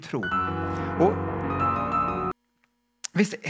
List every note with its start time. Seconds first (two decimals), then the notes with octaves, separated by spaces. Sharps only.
0.23 F#6
0.31 F#2 E6
0.47 E3
0.63 F#1
0.79 C#3
0.96 F#2
1.12 E3
1.27 F#1
1.43 C#3
1.50 D#6
1.60 A#2 E6
1.76 A#1 D#6
1.92 A#1 E6
2.08 F#3 D#6